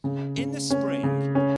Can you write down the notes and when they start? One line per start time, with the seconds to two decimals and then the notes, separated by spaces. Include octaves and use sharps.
0.04 C#3
0.38 C#3
0.70 C#4
1.03 C#3
1.35 C#4